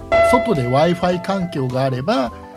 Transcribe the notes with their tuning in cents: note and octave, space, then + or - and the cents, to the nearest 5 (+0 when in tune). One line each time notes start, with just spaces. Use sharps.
E5 +30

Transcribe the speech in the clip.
外で w i f i 環境があれば、